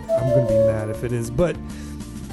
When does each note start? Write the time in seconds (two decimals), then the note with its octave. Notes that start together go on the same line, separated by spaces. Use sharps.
0.09 E5
0.27 D5
0.46 C#5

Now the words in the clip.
I'm to be mad if it is, but